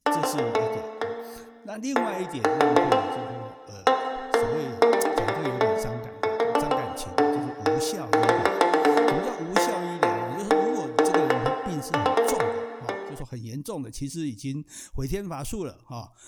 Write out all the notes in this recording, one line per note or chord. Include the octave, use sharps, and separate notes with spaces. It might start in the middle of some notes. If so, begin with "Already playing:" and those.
D4
C4
A#3
A3
A#3
F3
D#3
D3
F3
C4
C4
A#3
A#3
G3
D#3
F3
G3
G3
A3
A3
A#3
D4
C4
D3
D#3
D#3
G3
F3
G3
F3
D#3
D3
A#3
G3
F3
F3
D#3
D#3
D#3
C4
C4
D4
C4
A#3
A3
A#3
G3